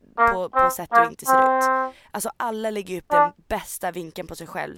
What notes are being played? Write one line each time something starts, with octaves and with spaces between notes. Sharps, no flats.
A#3
C4
A#3
C4
D4